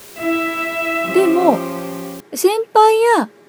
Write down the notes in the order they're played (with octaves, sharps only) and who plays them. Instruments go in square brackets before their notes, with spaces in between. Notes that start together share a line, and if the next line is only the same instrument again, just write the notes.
[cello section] E4 [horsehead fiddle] E5
[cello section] F3 C#4 G4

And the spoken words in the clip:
でも先輩や